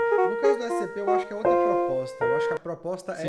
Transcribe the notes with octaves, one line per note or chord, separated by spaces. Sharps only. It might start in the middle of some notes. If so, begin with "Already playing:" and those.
Already playing: A#4
G#4
F#4
G#4
F4
F#4
F4 C5
A#4